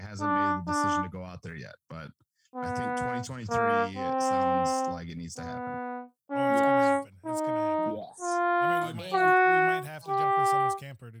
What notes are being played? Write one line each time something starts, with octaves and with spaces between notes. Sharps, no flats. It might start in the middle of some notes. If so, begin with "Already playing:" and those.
D4
D4
B3
A#3
C4
B3
C#4
D#4
F4
F#4
G4